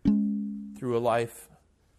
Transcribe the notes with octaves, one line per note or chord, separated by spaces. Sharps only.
G#3 C#4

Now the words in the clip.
through a life